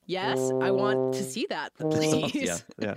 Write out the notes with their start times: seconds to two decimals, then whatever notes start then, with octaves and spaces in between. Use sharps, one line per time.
0.24 C3
1.81 D#3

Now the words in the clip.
Yes, I want to see that, please." yeah, yeah.